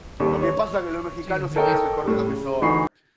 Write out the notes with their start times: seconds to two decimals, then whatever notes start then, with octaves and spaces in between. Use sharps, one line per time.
0.20 D#2 G3
0.42 C#5
1.56 A4 A#4 C#5 D#5 G5
2.05 A2 G3
2.27 C#3
2.62 D2 E3 D#4 B5 C#6 C7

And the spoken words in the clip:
Lo, que pasa es que los mexicanos se creen mejor de lo que son.